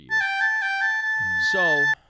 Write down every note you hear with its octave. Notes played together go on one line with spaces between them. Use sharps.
A5
G5
A5
G5
A5
A5